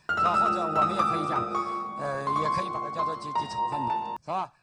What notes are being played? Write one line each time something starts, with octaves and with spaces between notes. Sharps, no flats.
F6
E6
D#6
E6
E6
E6
D#6
D6
D#6
C#6
C6
C#6
C6
C6
A#5
A5
A5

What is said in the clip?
是吧？或者我们也可以讲，呃，也可以把它叫做阶级仇恨嘛，是吧？